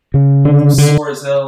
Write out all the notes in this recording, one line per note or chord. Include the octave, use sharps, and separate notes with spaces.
C#3
D3
D3